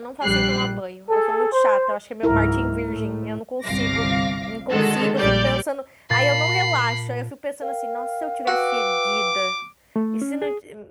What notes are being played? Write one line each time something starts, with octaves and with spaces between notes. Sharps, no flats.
A#1 G3 F#6 C7
G#4 A4
C5
C#2 G#2 F#3 E4 A#4
A2 A3
G1 C2 F5 D6 A#6
D3 D#3 G#3 F#4 A4
A#1 G3 G4 D5 G6
A#2 A5 B5 A6 C7
A#4 F5 G5
F#4 B4 G5 D6 E6
A3
C#4
G#4